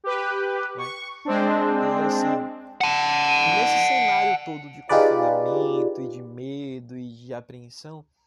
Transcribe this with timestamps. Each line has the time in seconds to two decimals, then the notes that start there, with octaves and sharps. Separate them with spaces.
0.04 G4 B4
0.78 C#6
1.25 G#3 C4 D4
2.81 F#5 A5
4.89 D#4 F4 G4 G#4 B4 D5